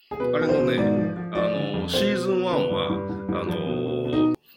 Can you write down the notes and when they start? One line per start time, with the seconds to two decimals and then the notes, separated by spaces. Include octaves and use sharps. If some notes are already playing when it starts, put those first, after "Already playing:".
0.11 G#4
0.20 B2 B4
0.39 B2
0.49 C5
0.58 B2
0.77 G#2 D5
0.97 F3
1.17 F3
1.35 F3 D5
1.55 D3
1.74 F2
1.94 B2 C5
2.13 B2
2.32 B2
2.51 D3 B4
2.70 G2
2.89 G2
3.09 G2
3.28 G2
3.47 F3
3.66 B2
3.86 B2
4.05 B2
4.13 D#4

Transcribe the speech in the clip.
あれのね、あの、シーズン1は、あの、